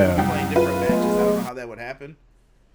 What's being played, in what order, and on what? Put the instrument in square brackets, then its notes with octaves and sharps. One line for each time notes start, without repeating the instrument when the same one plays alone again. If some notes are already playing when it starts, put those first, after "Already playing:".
[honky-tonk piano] C2 G5 [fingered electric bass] F#2
[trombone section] G#1 E3 E4 [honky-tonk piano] F4 B4
[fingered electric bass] F#3 A3 B3 [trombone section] G#3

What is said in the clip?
people would be playing different matches. I don't know how that would happen.